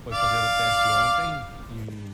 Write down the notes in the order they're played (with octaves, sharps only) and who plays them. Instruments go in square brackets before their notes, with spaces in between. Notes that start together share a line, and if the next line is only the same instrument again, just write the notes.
[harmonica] D5 F5